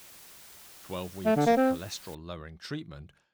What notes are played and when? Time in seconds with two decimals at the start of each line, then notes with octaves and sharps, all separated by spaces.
1.26 A3
1.36 D3
1.46 A#3
1.57 C4